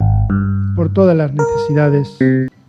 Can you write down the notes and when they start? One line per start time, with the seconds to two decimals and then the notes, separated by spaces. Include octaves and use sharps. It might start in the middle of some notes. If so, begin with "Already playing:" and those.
0.01 G#1
0.30 G2
1.39 A#4
2.21 C3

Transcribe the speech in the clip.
por todas las necesidades